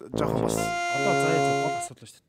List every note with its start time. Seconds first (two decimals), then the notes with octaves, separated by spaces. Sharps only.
0.13 A1
0.58 F4
0.96 C#3